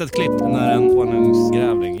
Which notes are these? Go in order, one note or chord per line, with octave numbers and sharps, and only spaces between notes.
A#2 G#3 D4 B4
F5
F#4
A#2 G#3 D#4 F4
F4